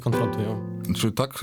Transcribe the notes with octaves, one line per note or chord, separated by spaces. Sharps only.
A2 F3 B3 G4 B4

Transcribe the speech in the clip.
konfrontują? Czy tak...